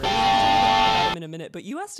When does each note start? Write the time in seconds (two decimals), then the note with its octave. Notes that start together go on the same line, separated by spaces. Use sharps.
0.04 A4 G5